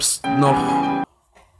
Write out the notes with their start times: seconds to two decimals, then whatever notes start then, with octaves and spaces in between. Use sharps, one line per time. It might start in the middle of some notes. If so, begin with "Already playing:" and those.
0.24 C#3 G5
0.46 E3 G3 B3 G#5
0.68 C#3 G#5
0.83 G5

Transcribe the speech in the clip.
es noch